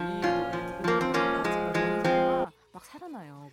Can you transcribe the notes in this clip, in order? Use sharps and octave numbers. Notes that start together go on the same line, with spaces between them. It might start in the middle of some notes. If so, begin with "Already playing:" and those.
Already playing: F3
A#2 C#4 F4
F3
F3 A#3
C4
F3 A#3 C#4
F3 G#3
F3 G#3
F3 G#3 C4